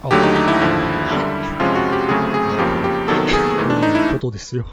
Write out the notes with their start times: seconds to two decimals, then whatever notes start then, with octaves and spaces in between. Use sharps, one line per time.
0.11 D#2 D3 F#3 A3 G4
0.23 D#4
0.36 D#4
0.48 E4
0.60 D#2 D3 F3
1.10 F#2 D3 G3
1.59 F2 C3 F3 G#3 C#4 F4
1.75 F#4
1.92 G4
2.09 D2 C#3 F#3 A3 C4 G#4
2.34 G#4
2.58 F2 C#3 F3 A#3 G4
2.84 G4
3.08 C3 D#3 F#3 B3 A4
3.33 G#4
3.58 G#2 E3 A3
3.70 D4
3.83 D#4
3.95 E4